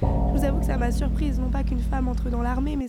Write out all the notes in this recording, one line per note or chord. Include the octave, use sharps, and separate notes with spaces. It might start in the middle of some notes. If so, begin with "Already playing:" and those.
E1 A1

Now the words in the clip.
Je vous avoue que ça m'a surprise, non pas qu'une femme entre dans l'armée, mais